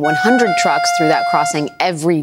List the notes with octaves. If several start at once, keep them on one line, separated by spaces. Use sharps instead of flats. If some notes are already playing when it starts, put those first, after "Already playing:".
F#5
F5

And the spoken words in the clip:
100 trucks through that crossing every